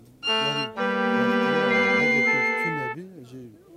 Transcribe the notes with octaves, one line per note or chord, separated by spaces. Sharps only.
A3 F6
G3 A#3 B3 G4 B4
C7
A4